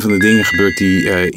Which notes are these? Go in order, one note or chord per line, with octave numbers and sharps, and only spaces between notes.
C7
G#6
F7
B6
G#6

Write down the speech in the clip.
van de dingen gebeurd die uh,